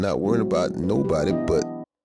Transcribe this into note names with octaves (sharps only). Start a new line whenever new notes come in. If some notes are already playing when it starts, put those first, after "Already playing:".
F#3 G#3 B3 C4 E4 F#4
B4
G4
E3 B3 D4 E4 D#5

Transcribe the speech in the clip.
not worrying about nobody but